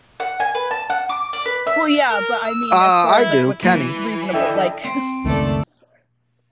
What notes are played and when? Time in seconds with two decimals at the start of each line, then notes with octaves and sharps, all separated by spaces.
0.20 F#5
0.40 G#5
0.55 B4
0.71 A5
0.90 F#5
1.09 D6
1.33 D5
1.46 B4
1.67 E5
2.10 A#4
2.45 E6
2.68 E6
3.17 E4
3.63 E3 F#3 A#3
4.34 D4 E4 A4 D#5 E5 G5
4.85 C4
5.24 C#2 F#2 D#3 A3 A4 D5